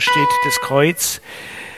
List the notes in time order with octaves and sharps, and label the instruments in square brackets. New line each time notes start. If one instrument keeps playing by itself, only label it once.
[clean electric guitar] B4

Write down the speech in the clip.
steht das Kreuz.